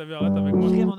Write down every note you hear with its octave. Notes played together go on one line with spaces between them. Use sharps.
G2
F#3 A3